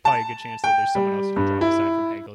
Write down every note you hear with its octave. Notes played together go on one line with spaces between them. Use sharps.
A5
G5
G3
G2
E4